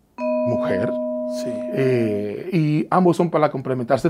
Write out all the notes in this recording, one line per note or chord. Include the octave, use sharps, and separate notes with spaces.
B3 D#5